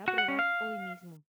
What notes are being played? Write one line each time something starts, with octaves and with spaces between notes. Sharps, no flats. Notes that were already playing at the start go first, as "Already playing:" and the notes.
F#4
F#5
C#4
F5